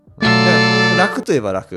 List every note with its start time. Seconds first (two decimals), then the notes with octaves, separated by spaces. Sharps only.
0.22 B2 F#3 A3 F4 A4 D5 E6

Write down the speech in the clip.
うん、だから楽といえば楽。